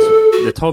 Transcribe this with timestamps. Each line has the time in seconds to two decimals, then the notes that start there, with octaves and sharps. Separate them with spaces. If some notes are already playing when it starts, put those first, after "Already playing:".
Already playing: A4
0.32 F#4